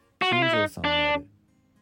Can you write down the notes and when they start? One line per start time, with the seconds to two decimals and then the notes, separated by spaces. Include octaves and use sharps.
0.22 F#4
0.32 F4
0.42 E4
0.53 D#4
0.84 D4